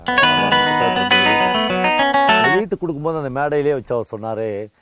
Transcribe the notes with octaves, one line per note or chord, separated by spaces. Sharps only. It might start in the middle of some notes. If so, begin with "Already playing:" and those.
B3
C#5
D#3 B3 B4
G#3
D#3 B3 B4
D#4
F#3
B3
F#3 B3 B4
D#4
F#3
A3
F#3
D#4
C#4
C#4
F#3 A3 A4
F#3 F#4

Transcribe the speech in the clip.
அதை அந்த புத்தகத்தை வந்து வெளியிட்டு கொடுத்தார். அந்த வெளியிட்டு கொடுக்கும்போது அந்த மேடையிலே வச்சு அவர் சொன்னார்